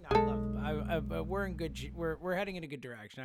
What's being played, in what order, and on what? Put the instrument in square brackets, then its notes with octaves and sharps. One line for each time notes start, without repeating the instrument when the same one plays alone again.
[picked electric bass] B1 G#3 [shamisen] G#4 A4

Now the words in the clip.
No, I love the. I, I, we're in good. We're we're heading in a good direction.